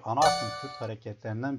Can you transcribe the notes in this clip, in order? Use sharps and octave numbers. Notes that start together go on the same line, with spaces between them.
D5 F#5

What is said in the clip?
ana akım Kürt hareketlerinden